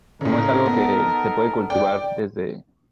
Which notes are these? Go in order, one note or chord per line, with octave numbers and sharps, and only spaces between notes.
A2 C#3 D#4 A4 A#4
B3
D5 G5